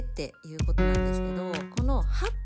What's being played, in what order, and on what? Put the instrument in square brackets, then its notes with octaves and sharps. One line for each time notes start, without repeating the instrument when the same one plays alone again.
[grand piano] F#3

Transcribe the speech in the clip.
っていうことなんですけど、この葉っ